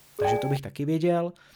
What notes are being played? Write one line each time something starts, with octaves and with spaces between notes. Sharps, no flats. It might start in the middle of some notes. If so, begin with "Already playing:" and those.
G#4 D5 G5 G#5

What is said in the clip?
Takže to bych taky věděl,